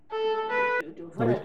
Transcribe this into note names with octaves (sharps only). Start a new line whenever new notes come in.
A4
B4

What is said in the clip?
de, de- de- voilà, Oui.